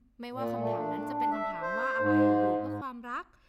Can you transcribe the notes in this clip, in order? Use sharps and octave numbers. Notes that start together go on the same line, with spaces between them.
A#2
A3
D4
D4
E5
C5
G#2